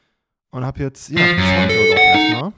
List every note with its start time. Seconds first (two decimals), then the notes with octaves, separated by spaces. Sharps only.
1.17 F3
1.38 F#2
1.69 A4
1.97 F#5
2.14 D#4